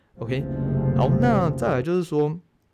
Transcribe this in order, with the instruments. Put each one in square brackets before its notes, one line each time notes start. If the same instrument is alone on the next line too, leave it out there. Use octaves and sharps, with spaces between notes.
[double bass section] F#1 D2 C3 E3 F3